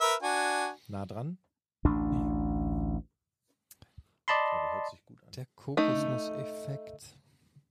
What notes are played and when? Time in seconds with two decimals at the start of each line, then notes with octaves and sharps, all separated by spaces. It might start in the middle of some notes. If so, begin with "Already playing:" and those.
0.01 A#4 B4 E5
0.23 D4 F#4 G#5
1.85 A1 D2 D4
4.28 D5 D#5 A5 B5 C6
5.77 A3 D#4